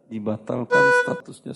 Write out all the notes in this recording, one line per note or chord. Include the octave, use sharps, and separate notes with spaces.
B4